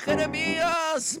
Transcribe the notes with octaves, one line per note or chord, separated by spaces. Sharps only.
E2 G2 C#3 F#3 C#4 F#4
G2